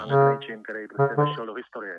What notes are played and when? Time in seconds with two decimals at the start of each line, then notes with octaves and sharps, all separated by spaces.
0.08 C#3
0.99 C#3
1.18 D3